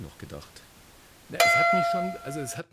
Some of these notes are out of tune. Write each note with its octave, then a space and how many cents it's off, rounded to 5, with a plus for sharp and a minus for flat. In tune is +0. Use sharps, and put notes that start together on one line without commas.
F5 -35